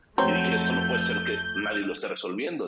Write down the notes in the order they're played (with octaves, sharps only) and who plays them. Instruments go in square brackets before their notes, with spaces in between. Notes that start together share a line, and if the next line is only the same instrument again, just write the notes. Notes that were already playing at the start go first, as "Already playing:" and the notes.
[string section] F2 A3 [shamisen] F#3 C4 [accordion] G6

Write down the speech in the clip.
y dije, esto no puede ser que nadie lo esté resolviendo.